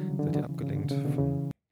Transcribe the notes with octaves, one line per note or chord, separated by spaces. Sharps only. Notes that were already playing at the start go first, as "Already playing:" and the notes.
Already playing: D3 E3 F#3 G3
C#3
D3
E3
D3 F#3
C#3 E3
C#3
B2 D3
C#3
B2 D3
C#3 E3